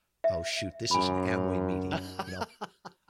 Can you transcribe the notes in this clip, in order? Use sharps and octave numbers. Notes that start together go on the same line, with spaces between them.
E5
F#2 G#5 B5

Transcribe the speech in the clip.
oh, shoot, this is an Amway meeting. You know?